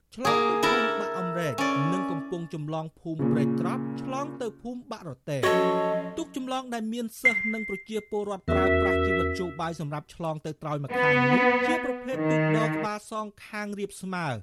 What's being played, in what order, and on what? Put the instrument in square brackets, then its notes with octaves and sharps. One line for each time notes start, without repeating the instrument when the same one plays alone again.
[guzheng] A#3 G#4
E4 A4 A#4
C#4 D5
[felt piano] A#2 C#3
[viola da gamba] F3 F#3 C#4 [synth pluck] F#4 [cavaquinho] A4 C#5 [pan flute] D#5
[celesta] C7
[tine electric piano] E2 [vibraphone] C#4 F#4 A#4 [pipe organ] E5
[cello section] B3
D#3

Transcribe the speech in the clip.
ឆ្លងទៅភូមិបាក់អំរែកនិងកំពង់ចម្លងភូមិព្រែកត្រប់ឆ្លងទៅភូមិបាក់រតេះទុកចម្លងដែលមានសិស្សនិងប្រជាពលរដ្ឋប្រើប្រាស់ជាមធ្យោបាយសម្រាប់ឆ្លងទៅត្រើយម្ខាងនោះជាប្រភេទទូកដក្បាលសងខាងរៀបស្មើ